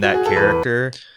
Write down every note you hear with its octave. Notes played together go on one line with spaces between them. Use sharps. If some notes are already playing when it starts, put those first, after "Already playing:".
F#4
G#4
A4
E2 B4